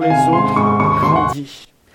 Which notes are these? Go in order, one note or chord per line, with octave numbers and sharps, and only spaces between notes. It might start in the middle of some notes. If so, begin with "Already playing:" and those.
Already playing: D#3 F5
C3 G#5
G#2 C6
G#2 C#6
D#2 C#6
D#2 C6
F#5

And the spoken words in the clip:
les autres grandit.